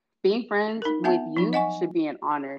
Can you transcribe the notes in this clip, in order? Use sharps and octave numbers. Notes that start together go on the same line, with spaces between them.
D#4 A#4
B3 C4 E5 F#5 A5
F3 F#3 D#4
D#5 F#5 G#5 C#6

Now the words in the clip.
being friends with you should be an honor.